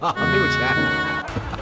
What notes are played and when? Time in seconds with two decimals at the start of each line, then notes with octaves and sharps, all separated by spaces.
0.16 E2 C#3 G#3 F#4
0.76 D#3 A3 C#4